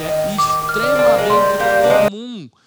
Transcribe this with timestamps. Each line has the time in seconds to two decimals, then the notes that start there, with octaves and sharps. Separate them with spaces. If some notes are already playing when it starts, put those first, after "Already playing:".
Already playing: D#3
0.09 D#5
0.38 D6
0.69 F6
0.83 D4
0.95 C4 D5
1.07 A#3
1.18 G#3
1.30 G3 C6
1.60 G3 A#3 G6
1.84 D4
1.90 G#3 C4 D#5